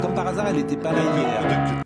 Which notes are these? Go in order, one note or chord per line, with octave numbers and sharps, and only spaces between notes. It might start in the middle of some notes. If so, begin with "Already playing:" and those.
Already playing: C#2 C#3 F#3 A3
F#2 E3 A3 C#4
E2 D#3 G#3 B3 C#5
E5
F#5
C#2 C#3 G#3 C#4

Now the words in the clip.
comme par hasard, elle n'était pas là hier.